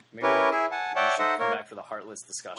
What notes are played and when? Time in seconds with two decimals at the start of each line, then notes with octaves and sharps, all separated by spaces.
0.23 C#4 E4 G4 A#4 B4 C#5
0.51 E4 G#4 E5
0.71 F#5 G#5 A5
0.96 C#5 D5 E5 F#5 G5 A5
1.19 D#4 A4 C5 D#5 E5 F#5
1.39 A#3 A#4 C#5